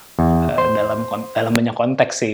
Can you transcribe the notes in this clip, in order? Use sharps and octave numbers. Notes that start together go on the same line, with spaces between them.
E2
C5